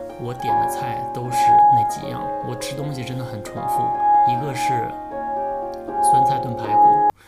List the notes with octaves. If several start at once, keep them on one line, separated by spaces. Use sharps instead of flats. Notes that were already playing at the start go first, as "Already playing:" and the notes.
Already playing: A#3 D#4 F4 C#5 A#5
G5
G#5
G3 C#4 F4 G5
G3 C#4 F4 G#5
G5
G#5
F5
D#5
G#3 D#4 C#5
C5
C#5
C5
F3 C4 F4
D#5
G3 C#4 F4 F5
G5
G#5
F5
A#3 D#4 G5
G#5
G5
D#5
F5
D#5
A#3 C#4 F4 C#5
G4
F4
F3 G#3 C#4 F4 G4
G#3 D#4 A#4
G#4